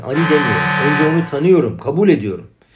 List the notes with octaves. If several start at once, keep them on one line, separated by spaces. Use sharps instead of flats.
A#2 D3 F3 F#3 F6 A6